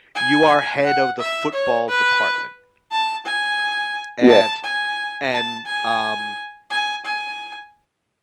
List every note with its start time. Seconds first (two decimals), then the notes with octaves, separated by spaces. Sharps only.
0.15 G#5
0.85 F#5
1.19 E5
1.53 C#5
1.88 B4
2.91 A5
3.26 G#5
4.29 A5
4.64 G#5
5.33 A5
5.66 G#5
6.71 G#5
7.06 G#5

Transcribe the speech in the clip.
you are head of the football department. And, yes. And um,